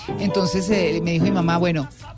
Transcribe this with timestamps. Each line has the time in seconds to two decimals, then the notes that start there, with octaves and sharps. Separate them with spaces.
0.09 G#2 D3 G4
0.27 D4 B4
0.71 G#3 A#3 B3 F4 A4
1.20 B2 C4 D#4 E4 A4